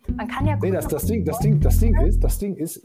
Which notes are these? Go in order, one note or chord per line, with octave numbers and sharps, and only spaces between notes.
B3
G#2 F#3
D#4
F2
B2 D3
E1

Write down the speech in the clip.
man kann ja Nee, das, das Ding, das Ding, das Ding ist, das Ding ist,